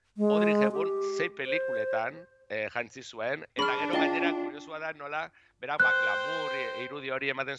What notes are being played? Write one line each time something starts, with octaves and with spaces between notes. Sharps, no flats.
G#3
G4
C5
D4 G#4 B5 F6
E4 F4 D#5 G5 G7
C5 G5 F#6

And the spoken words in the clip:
Audrey Hepburn sei pelikuletan e, jantzi zuen, eta gero gainera kuriosua da nola, berak ba, glamour i- irudi hori ematen